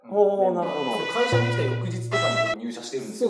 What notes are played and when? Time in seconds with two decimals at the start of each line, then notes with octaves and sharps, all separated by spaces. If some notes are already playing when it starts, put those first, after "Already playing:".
0.65 B4
1.32 A#2
2.13 E5